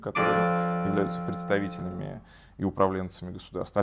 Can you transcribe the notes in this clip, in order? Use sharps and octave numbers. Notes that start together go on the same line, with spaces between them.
F2 D4 D6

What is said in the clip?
которые являются представителями и управленцами государства.